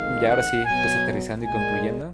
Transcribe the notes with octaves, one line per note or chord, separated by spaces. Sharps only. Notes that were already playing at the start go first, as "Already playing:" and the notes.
Already playing: F2 D#3 G#3 F5
F#5
B2 F#3 G#5
A#2 G#3 G#5